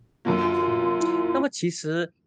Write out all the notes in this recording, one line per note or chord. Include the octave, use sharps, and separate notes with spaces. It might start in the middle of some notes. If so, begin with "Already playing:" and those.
F#2 D3 F#3 A#3 F4
F4
F4
F4
E4
F4